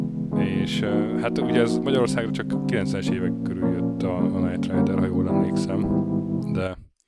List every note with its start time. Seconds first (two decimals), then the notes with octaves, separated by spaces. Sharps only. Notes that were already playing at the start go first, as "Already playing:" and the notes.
Already playing: C#2 C#3 E3 G#3 B3
0.30 C#2 C#3 E3 G#3 B3
0.86 F3 A#3 D#4 F#4
1.41 F3 A#3 D#4 F#4
1.97 D3 G3 C4
2.52 D3 G3 C4
3.07 A#2 F3 A#3 C#4
3.62 A#2 F3 A#3 C#4
4.17 F#2 D3 G3 A#3 C#4
4.72 F#2 D3 G3 A#3 C#4
5.28 G#2 D#3 G3 B3 E4
5.83 G#2 D#3 G3 B3 E4
6.38 C3 E3 G#3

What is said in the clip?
És hát ugye ez Magyarországra csak 90-es évek körül jött a, a Night Rider, ha jól emlékszem, de,